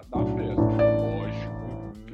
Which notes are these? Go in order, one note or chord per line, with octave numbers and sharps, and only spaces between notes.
B1 A2 F#3 D4
A1 A2 E3 D4
D5